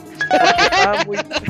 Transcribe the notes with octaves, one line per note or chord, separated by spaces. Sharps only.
G#6
F#5
F5